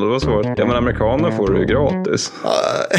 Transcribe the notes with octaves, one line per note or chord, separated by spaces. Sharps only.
D2
B2
G#2
D1
A2
B1
F#1
F#3